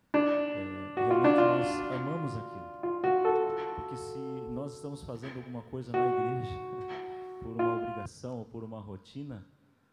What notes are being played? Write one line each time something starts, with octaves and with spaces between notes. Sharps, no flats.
D4
F#4
F4
D4
F4
F4
F#4
A4
F#4
F4